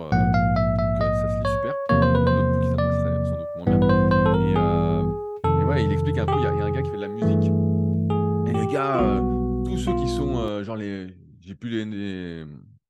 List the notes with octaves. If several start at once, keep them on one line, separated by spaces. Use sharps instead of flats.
A#1 G#2 F3 A#3 F#5
F5
E5
E5
D#5
C#5
E2 C3 F3 A#3 C#5
C5
B4
C5
D5
A1 G2 E3 G3 B3
B4
C5
C5
A4
A#4
G#4
F2 C3 D#3 A4
G4
G#4
G2 E3 A3
G#4
G4
F4
B1 B2 G3 B3 F#4
F4